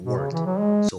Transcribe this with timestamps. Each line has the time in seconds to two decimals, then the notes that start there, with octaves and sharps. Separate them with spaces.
0.06 B2
0.19 C#3
0.32 E3
0.46 F#3
0.59 G#3